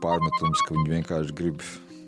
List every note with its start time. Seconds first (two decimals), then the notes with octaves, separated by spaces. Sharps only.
0.10 A#5
0.21 C6
0.31 C6
0.43 C#6
0.52 D#6
0.58 C#6
0.76 C6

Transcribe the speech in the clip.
pārmetumus, ka viņi vienkārši grib